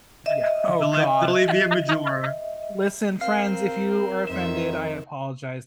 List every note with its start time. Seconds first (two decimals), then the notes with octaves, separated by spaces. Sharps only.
0.26 D#5 E5
3.21 C4 A#4 F5 F6 C7
4.27 F2 D#3 E5 E7